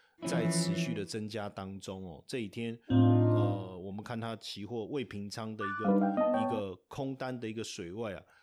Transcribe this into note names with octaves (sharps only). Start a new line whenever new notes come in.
E3 F3 C#4 E4
A2 C4 D4 D#4 F4
D6 F#6 A6
G3 D4 D#4 B4 F5
F5 G5
B3 D#5 A5
C#5 G5